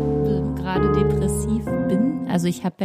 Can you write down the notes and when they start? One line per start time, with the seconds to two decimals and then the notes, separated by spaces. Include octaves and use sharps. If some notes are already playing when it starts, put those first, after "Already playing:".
Already playing: D2 D3 A3 C4
0.75 D2 D3 G#3 G#4
1.67 C3 F3 B3 C5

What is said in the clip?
gerade depressiv bin, also ich habe